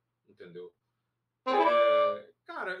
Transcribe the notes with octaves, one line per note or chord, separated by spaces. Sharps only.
C4
G#4
E4
D5